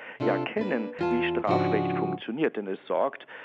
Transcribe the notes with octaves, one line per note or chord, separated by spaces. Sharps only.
C3 D4 F4 A4
A#3 D4 B4
E2 F4 A5
G#2 C#3 F3 D4 D#4 F#4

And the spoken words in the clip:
ja kennen, wie Strafrecht funktioniert, denn es sorgt